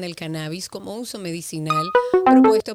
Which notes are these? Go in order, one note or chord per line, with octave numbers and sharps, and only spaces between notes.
D#6
B4
F#4
C4
A4